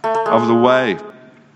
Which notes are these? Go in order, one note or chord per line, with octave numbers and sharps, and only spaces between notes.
A3
A3
G#3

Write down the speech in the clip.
of the way.